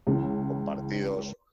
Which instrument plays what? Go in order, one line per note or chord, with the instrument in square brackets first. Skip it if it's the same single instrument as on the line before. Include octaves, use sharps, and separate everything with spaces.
[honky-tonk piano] C#2 C#3 E3